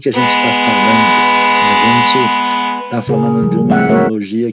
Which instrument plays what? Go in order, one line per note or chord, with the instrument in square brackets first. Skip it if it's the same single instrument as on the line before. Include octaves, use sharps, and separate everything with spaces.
[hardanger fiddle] G#3 B3
[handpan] C#3 G#4 A#4
F3 G3
G#3 C4 E5 F#5
F#3 A#3 F#4 A#4 C#5 E5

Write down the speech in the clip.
que a gente está falando? A gente está falando de uma analogia